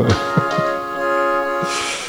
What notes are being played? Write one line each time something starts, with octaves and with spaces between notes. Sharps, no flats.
C#4 F4 G#4 C#5
C#5
A#4
C#5
F5
C#4 F4 G#4 D#5
C#5
C#5
C#4 F4 G#4
C#4 F4 G#4